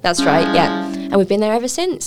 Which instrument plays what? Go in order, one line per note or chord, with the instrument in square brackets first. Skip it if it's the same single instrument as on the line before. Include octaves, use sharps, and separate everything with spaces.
[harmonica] F3 G#3 [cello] G3 E4 [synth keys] C#4